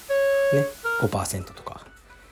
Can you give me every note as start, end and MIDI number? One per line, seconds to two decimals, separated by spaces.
0.10 0.65 73
0.85 1.01 70